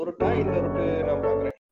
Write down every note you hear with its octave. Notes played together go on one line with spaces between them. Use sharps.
F#1 F#2 D3 F#4 A4
A4 C#5
A4 C#5
B4 D5
A4 C#5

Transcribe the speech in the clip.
உருட்டா இந்த உருட்டு நான் பாக்குறேன்.